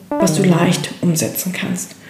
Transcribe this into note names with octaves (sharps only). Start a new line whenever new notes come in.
D4
E4
D#3
D3